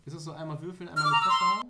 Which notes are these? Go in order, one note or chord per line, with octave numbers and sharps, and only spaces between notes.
F6
D6
A#5
E6
C6